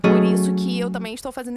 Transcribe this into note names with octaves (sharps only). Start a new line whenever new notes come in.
F#3 A3 C#4 G#4 D#5